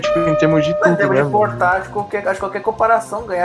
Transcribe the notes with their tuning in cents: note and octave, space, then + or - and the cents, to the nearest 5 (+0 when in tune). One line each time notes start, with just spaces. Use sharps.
D5 +45 D#6 +0